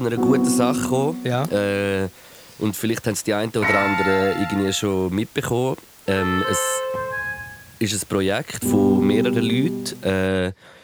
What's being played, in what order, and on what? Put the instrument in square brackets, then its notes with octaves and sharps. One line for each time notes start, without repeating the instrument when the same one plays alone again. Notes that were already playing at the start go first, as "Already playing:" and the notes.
[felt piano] F#3 B3 C4 E4 F#4
[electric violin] F5 A5 [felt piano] E6 A#6 C#7
[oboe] A4
[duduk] C5
[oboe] G#5
[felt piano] B2 G3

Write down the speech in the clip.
einer guten Sache kommen. Ja. Äh, und vielleicht haben es die einen oder anderen irgendwie schon mitbekommen. Ähm, es ist ein Projekt von mehreren Leuten äh,